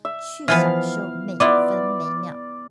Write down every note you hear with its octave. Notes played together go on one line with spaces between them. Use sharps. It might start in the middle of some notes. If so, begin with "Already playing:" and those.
E5
E3 F3 B3 F5
B3 E4 F4 D5